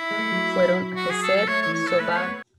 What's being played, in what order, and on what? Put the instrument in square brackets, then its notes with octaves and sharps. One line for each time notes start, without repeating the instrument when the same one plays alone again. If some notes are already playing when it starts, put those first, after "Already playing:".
Already playing: [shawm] E4
[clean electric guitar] G#3
A3
F#3
[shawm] F#4
G#4
A4
A4
[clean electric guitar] A3 [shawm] C#5
[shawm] C#5
[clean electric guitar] E3
[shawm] C#5
A4
[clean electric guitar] A3 [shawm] B4
[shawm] B4
[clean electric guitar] B3 [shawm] C#5